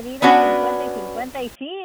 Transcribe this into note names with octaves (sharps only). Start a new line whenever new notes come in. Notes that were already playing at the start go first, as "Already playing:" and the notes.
B3 C#4 D4 F#4 B4